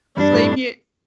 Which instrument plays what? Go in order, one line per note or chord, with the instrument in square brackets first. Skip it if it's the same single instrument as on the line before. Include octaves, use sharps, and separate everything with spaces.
[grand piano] G2 G3 [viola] D4
[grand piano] A2 A3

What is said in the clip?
Flame,